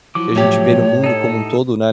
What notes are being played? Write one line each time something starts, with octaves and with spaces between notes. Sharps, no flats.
F3 F#3 E4 D6
A2 G4 C#5
D#4 A4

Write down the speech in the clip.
que a gente vê no mundo como um todo, né?